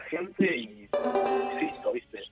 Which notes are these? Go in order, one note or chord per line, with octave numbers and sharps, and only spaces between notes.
D5
B3
G4
C4